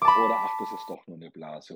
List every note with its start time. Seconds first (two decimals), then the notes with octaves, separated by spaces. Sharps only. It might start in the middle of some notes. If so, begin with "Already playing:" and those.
0.02 D6
0.05 A5
0.08 B5